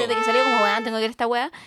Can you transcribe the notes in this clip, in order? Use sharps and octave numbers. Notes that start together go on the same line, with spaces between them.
A4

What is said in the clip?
desde que salió, como, weón, tengo que ver esta weá.